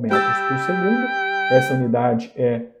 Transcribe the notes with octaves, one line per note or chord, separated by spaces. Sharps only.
G3 G5 E6 A6